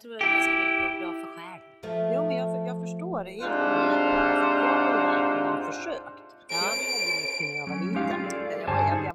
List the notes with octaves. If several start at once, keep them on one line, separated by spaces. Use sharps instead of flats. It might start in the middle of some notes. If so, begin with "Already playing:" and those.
E4 G4
F3 A3
G#2 C3 D4 F4 C5 F#5
D7
F#3 C#4
G#3 C#4 D#4 G4 F5
F4
G#4 A4 D5
G2 D3 G4 C5 G#5 A5
D#4 G#4